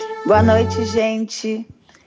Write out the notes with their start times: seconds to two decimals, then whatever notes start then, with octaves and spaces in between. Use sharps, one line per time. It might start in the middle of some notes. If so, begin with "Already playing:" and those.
Already playing: A4
0.34 F#2